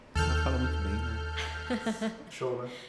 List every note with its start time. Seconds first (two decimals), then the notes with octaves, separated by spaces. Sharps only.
0.15 D#2 D#3 A4 F6 G6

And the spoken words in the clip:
Ela fala muito bem, né? Show, né?